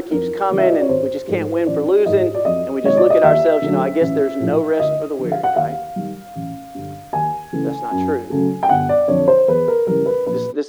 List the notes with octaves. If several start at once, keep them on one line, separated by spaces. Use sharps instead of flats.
F2 A#4
C#3 E3 G3
E5
D#5
D5
C#5
G#1 C5
G#2 F3 A3
A1 D5
G#2 E3 D#5
D5
F2 D#5
C3 D#3 G#3 C#5
D5
D#5
D#2 E5
D3 F#3 A3
A1
A2 F3
D2 D#5
D3 F3
F5
F#5
D#2 F5
D#3 G3
A1
G2 D3
D#2 G#5
C#3 E3 A3
F#2
C#3 F#3 A3
G5
G1 F#5
D5
F2 D3 C#5
C5
E2 B4
A#4
C#3 E3 G3 A#4
B4
A#1 B4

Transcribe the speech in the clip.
keeps coming, and we just can't win for losing. And we just look at ourselves, you know, I guess there's no rest for the weary, right? That's not true. This, this